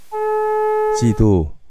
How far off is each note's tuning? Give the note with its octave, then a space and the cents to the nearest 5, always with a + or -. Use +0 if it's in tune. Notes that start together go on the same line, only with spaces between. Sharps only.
A4 -45